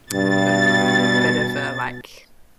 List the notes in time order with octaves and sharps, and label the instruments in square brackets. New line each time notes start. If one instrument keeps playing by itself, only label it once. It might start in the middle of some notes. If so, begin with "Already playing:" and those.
[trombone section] G2 [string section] B2 A6